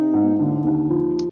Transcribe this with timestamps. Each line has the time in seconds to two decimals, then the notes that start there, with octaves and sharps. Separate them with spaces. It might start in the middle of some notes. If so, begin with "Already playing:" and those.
Already playing: D#4
0.13 G#2
0.39 D3
0.63 D#2
0.89 F3